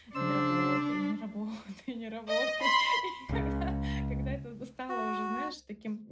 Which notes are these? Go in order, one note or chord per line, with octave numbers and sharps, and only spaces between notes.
C#3 D4 C5 E6
D#5
B5 C6
C#2 C#3
F#4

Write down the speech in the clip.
не работай, не работай, не работай. И когда, когда это стало уже, знаешь, таким...